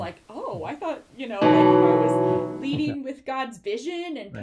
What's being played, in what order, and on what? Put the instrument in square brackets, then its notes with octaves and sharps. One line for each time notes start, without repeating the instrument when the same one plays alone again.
[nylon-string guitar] B2 E3 F#3 [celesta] D#4 A5